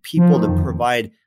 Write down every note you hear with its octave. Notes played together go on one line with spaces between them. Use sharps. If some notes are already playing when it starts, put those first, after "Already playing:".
F3
D#3
F2